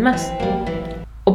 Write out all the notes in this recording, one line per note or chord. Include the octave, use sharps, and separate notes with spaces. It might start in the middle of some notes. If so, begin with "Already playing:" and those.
E3 C4
G3 A#3
E3